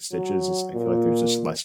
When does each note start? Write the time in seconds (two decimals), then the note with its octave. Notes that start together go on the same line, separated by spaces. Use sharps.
0.12 F#3
0.74 A#2